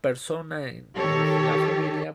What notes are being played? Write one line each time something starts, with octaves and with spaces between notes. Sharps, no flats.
D#3 G4 A4 C#5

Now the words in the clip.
persona en, la familia